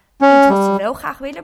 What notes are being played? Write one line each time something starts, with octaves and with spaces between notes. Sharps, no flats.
C#4
G3